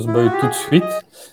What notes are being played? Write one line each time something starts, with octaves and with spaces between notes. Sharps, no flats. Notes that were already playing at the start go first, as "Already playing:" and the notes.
E4
F4
F#4
G4
G#4
D#5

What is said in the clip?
Sboy tout de suite.